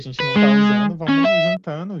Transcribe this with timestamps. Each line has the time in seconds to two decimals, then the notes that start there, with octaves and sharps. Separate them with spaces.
0.20 B4
0.36 G#3
1.09 C#4
1.25 E5